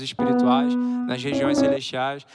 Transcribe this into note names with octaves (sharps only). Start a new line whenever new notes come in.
B3
C#4
D4
C#4